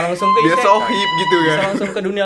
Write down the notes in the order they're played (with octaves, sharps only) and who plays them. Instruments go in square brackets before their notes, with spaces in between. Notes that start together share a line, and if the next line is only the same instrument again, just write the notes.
[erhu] C6
B5